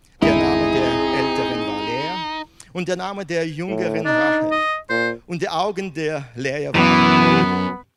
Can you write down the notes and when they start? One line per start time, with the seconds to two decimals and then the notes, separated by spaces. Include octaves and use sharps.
0.22 G#1 E2 G#3 C4 D#4 E4 G#4
3.68 A2
4.05 D4 D#4
4.51 D#5
4.90 A#2 C5
6.75 F#2 E3 B3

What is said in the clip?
Der Name der älteren war Lea und der Name der jüngeren Rachel. Und die Augen der Lea waren blöde.